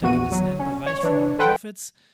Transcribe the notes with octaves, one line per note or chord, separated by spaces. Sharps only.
A#1 E2 F#4 D#7
F#3
C#4
C#5
E3 D4
A4 B4 C5 F#5 G5